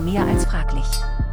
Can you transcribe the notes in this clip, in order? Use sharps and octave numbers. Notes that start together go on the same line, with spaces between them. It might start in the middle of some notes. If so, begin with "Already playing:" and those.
A#2 F3 G3 C4 D#4 G4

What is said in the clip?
mehr als fraglich.